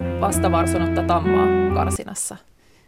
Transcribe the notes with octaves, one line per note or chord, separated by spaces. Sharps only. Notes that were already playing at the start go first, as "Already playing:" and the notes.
Already playing: F2 C4
D#4
F2 E4
F2
G3 F#4
F2 G4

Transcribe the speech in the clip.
vastavarsonutta tammaa karsinassa,